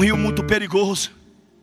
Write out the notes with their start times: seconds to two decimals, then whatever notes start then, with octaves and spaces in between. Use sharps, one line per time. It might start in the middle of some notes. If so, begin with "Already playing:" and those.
Already playing: D#2
0.13 D3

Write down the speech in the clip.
rio muito perigoso.